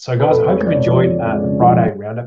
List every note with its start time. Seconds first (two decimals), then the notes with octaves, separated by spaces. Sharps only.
0.20 B4
0.29 F2 A4
0.47 G#3 C#5
0.66 C#3 D5
0.86 F3
1.04 F2
1.23 G#3
1.42 C#3
1.60 F3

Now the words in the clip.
So guys, I hope hope you've enjoyed uh, the Friday roundup.